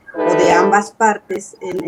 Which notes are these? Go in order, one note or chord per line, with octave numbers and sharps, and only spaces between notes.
G3 D#4 E4 A4 B4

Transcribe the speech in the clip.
o de ambas partes